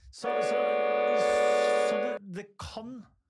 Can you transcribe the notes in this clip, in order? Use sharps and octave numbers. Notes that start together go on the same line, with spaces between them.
D2 G#3 B3 C#5 D5